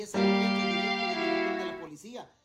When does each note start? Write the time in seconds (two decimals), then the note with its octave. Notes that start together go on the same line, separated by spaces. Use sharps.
0.14 G3 A#3 G4 F5
1.11 E4 F#4